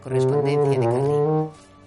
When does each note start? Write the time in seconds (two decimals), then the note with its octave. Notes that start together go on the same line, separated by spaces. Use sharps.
0.08 C3
0.32 D3
0.41 C#3
0.53 D3
0.64 C#3
0.75 C3
0.83 A#2
0.91 B2
1.00 C#3
1.09 D3
1.25 D#3